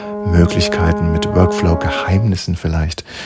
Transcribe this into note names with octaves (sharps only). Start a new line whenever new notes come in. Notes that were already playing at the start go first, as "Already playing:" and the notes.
Already playing: G#3
G#3
G#3
C#4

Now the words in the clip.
Möglichkeiten, mit Workflow-Geheimnissen vielleicht,